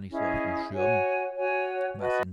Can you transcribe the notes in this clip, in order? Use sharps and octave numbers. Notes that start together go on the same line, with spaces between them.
C#4 E4 G#4 D#5
F#4 C#5 G#5
F#4 C#5 G#5
F#4 B4 D#5 A5